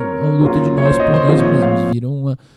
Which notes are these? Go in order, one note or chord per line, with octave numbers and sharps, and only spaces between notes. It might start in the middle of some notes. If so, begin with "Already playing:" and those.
Already playing: F#3 C4 A#4 C#5
F#3 A#3 C#4 F4
C#5
C5
D#5
C5
A#2 F3 C4 F4 C5
C#5
F5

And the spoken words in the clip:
uma luta de nós por nós mesmos. Vira uma.